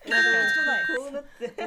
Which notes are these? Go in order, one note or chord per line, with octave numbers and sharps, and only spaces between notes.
G6 G#6 A#6 F7